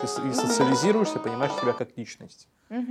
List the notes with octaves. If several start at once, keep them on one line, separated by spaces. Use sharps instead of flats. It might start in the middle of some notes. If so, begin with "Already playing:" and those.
Already playing: F#3 G#4
C#4
A#3 A4
A#4
F#3 B4
B4
G3
D#4
B3
A4
G3
D5